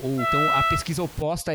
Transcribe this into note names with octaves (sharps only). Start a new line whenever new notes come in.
E5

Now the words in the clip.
ou então a pesquisa oposta